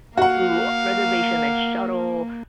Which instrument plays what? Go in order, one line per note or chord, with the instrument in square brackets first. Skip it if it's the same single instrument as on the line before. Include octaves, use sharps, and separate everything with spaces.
[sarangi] A#3 [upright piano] F#4 F#5 [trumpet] F5